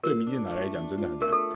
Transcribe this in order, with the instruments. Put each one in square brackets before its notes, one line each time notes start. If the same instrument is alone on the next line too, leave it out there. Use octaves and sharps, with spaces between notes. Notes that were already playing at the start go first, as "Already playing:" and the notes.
[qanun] F4 [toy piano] A#4
[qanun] D4
A3
D4
F4
[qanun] A3 [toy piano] A#4
[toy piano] A4